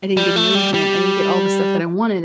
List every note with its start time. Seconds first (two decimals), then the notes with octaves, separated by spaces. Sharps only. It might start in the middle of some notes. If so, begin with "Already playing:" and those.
0.17 G3
0.36 A3
0.55 G3
0.74 G3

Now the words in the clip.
I didn't get an agent. I didn't get all the stuff that I wanted.